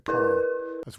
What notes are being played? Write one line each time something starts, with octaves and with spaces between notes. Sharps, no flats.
E4 A#4 B4